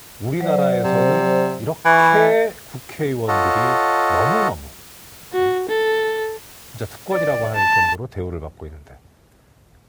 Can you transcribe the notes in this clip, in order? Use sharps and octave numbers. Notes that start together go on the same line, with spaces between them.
F#3 C5 D5
C3
E3 E5 B5 C#6
D#5
F4 A4 C#5 D#5 F#5 A5
F#4
A4
D5
A5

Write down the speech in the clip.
우리나라에서는 이렇게 국회의원들이 너무너무 진짜 특권이라고 할 정도로 대우를 받고 있는데